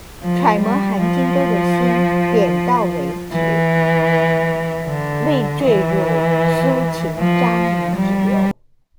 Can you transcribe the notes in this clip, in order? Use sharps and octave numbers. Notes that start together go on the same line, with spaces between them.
F3
G3
F3
E3
D3
E3
F3
G3